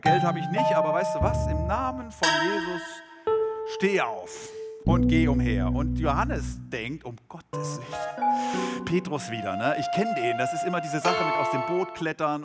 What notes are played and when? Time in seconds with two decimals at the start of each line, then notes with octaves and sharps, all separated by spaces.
0.06 D3 F3 F#3 G5
0.56 D#5 A5
1.21 D2 G2 A#2
2.23 E4 A#5 G6 G#6
3.27 A4
4.86 B1 B3
7.53 D3 B4 C6
7.93 D#5 F5 G#5
8.18 B3 C5 D#5 G#5
8.54 F#3 C#4 G4 C6
9.22 F5
11.05 F4 A4 E5 C#6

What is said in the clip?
Geld habe ich nicht, aber weißt du was, im Namen von Jesus steh auf und geh umher. Und Johannes denkt, um Gottes Willen, Petrus wieder. Ne? Ich kenne den. Das ist immer diese Sache mit aus dem Boot klettern